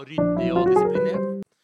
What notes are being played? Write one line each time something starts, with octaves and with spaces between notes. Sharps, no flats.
A#1 D4
F#3 E4
F#3 F4
F#4
F#3 G#4
A#4
G3 B4
G3 C5